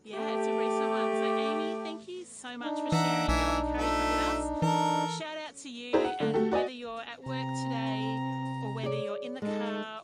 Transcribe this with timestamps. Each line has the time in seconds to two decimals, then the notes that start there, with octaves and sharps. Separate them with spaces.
0.14 A3 G4
2.62 D4 D#4
2.92 E3 E5 F#5 A#5
3.28 B1 E3 E5 G#5
3.78 F3 A3 E5
4.62 E3 A4 A#4
5.93 D4 E4 F#4 G#4 C5 A#5
6.05 F#5
6.20 D3 A3
6.34 A3 F#4 G4 A4
6.52 F#4 D5 D#5 G#5
7.26 C3 C4 A#5
8.83 G#4 C#5 D5
9.42 G#3 D#4 A4